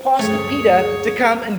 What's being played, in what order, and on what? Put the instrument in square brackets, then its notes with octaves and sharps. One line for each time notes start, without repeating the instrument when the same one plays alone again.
[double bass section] D2 G2 F#3 [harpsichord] A3 [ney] G#4 [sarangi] C#5